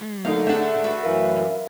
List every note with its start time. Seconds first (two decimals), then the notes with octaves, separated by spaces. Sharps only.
0.25 D3 A3 A#3 D#4 F5
0.47 A3 D4 G#4 E5 F#5 A5
0.84 F#4 B4 E5
1.03 F#2 E3 A#4 F5